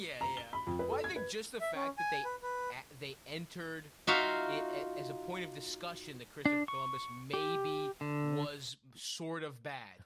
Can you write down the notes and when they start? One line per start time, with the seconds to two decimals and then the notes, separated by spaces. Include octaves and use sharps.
0.21 A#5
0.37 G7
0.53 B5
0.67 F2
0.79 B4
0.91 A4
1.04 G#6
1.16 B4
1.61 E5
1.75 C#4
1.98 G#5
2.25 B4
2.43 B4
4.07 D#4 F4 F#4 E5 F5
6.46 D4
6.68 C#6
7.34 G4
8.01 D3